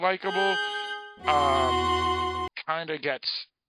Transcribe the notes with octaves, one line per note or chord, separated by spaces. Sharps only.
G#4 G6
E2 F#4 C6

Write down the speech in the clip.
likable, um, kind of gets